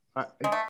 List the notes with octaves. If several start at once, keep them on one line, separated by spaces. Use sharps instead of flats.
G#3
A3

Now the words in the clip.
I,